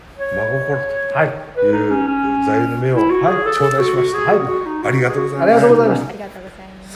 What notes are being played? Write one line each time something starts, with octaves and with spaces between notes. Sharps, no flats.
C#5
B4
D#4
C#4
C#4
E4
F#4
G#4
A4
A4
F#4
F#4
G#4
F#4
F#4
D#4
F#4
F#4
G#4
F#4
C#4
C#4
D#4
C#4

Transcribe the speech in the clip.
真心はい。という座右の銘をはい。頂戴しました、はい。ありがとうございます。ありがとうございましたありがとうございます。